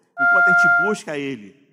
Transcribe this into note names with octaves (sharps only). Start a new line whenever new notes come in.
F5